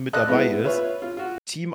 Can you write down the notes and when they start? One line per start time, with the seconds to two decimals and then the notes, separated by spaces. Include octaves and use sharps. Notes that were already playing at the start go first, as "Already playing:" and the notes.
0.13 A4 D5 D#5 F#6
0.27 G#3 B3 E4
0.64 F4 B4 C#5 E5
1.02 F4
1.17 F4 F#4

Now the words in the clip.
mit dabei ist, Team